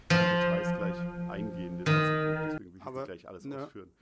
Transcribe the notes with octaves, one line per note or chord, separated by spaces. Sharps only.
F3
D#3